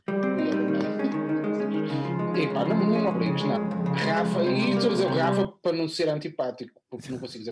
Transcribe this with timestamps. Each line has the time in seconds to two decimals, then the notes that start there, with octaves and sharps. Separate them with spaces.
0.08 G3
0.23 C4
0.38 D#4
0.54 G3
0.68 D#3
0.84 G#3
0.99 C#4
1.14 D#3
1.29 D#3
1.44 G#3
1.60 C#4
1.74 D#3
1.90 C#3
2.05 F3
2.19 G#3
2.34 C#4
2.50 C#3
2.65 F3
2.80 G#3
2.95 C#4
3.11 F2
3.26 C#3
3.41 G#3
3.55 F2
3.71 F2
3.86 C#3
4.02 G#3
4.17 F2
4.32 C2
4.46 C3
4.62 G3
4.77 A#3
4.93 C2
5.08 C3
5.23 G3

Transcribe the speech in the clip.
we have a man. Epá, não, não me obrigues, não. Rafa, e estou a dizer o Rafa para não ser antipático, porque não consigo dizer